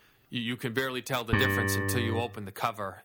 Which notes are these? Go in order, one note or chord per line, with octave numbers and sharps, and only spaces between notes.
G2